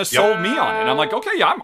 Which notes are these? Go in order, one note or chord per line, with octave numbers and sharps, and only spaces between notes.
A3 A4